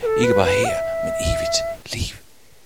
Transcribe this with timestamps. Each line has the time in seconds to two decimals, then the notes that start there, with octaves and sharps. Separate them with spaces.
0.02 B4
0.06 A4
0.24 B4
0.44 B4
0.65 F#5
0.69 E5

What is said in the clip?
Ikke bare her, men evigt liv.